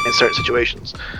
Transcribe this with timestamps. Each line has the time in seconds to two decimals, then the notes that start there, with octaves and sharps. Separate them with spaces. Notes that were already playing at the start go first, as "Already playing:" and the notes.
Already playing: D6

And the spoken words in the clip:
in certain situations,